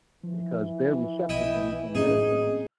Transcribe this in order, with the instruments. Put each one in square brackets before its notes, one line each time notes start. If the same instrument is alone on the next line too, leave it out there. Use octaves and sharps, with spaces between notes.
[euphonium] E3 [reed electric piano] F3
[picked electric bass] B1 [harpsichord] E4 D#5 G5
[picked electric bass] A2 F#3 A#3 [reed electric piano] C4 C#4 [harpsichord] D#4 G#4